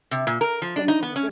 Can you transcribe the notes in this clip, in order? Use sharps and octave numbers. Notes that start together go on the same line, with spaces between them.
C3
A#2
A#4
F3
D4
D#4
B3
C#4